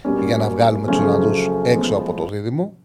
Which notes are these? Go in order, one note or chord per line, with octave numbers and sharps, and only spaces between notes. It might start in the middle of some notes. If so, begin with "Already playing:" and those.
B2 G3 A#3 C#4
F#2 C#3 F3 A3 C#4
A2 F3 G#3 B3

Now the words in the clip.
για να βγάλουμε τους Ολλανδούς έξω από το δίδυμο.